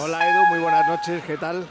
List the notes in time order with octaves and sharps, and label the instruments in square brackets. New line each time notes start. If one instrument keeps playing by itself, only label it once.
[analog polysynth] G#5